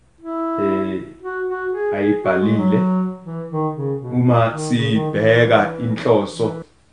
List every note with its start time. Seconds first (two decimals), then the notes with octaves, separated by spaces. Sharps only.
0.21 E4
1.22 F#4
1.47 F#4
1.73 G#4
1.97 G#4
2.24 F#4
2.41 G#3
2.57 F#3
3.24 E3
3.50 D#3
3.76 C#3
4.01 B2
4.52 D#3
4.76 C#3
4.94 D#3
5.10 E3
6.29 E3